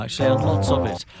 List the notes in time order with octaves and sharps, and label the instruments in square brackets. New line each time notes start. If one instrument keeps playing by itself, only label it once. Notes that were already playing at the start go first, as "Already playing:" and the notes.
[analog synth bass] A2 [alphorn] C4
[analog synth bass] G2
[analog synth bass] F2 [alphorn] C4